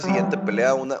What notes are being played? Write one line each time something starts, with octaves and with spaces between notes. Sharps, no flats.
F#3
G3
E3